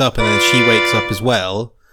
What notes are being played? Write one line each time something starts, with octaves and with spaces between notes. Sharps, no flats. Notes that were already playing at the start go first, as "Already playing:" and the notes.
F4 B4 D5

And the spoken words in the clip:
up and then she wakes up as well,